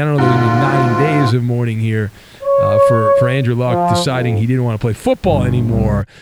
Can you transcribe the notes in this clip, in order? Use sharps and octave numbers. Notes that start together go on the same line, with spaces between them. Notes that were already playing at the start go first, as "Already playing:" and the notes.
D2 G#2 F4
C#5
F3
F2
G1
C2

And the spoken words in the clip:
I don't know there's going to be nine days of mourning here uh, for, for Andrew Luck deciding he didn't want to play football anymore.